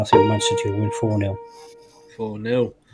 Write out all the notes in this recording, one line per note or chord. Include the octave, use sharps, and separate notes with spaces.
A#4 A#5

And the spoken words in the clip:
I think Man City will win 4 0. 4 0.